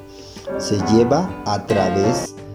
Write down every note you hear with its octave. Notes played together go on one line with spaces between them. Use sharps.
F2 G3 C#5
E2 B3
F3 A3
B1 C#4 A4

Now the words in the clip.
se lleva a través